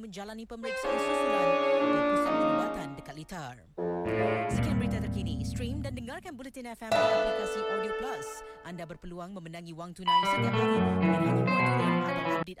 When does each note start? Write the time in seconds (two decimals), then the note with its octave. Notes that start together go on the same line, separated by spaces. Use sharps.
0.63 C5
0.83 E3 C#4 D4 G#4 C#5
1.80 A#2 D4
2.24 F3 G#3 A#3 C#4 D#4
3.78 F2
4.06 A2
4.20 G#3 D4 F4
4.51 D1 G#1 A#2 G3
6.92 B3 D4 A4 E5
10.08 B5
10.23 G3
10.37 A#2
10.53 A3
10.76 F#2
11.02 E3
11.25 B1
11.47 C5
11.60 B2
11.79 F3
12.08 C#4
12.25 E3